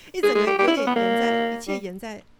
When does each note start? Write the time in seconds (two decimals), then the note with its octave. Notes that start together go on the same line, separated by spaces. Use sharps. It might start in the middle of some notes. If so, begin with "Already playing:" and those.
0.23 G#4
0.35 G#4
0.47 G4
0.59 G4
0.68 E4
0.77 C#4
0.87 B3
0.96 A#3
1.68 G3